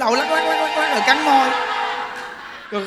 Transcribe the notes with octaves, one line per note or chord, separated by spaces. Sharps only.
A4 B4 F5 G5 G#5 A#5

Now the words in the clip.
đầu lắc lắc lắc lắc lắc rồi cắn môi. Rồi